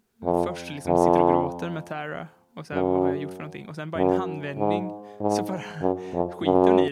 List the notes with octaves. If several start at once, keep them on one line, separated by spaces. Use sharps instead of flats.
F2
F2
F#2
F#2
G#2
G#2
F#2
F2
F#2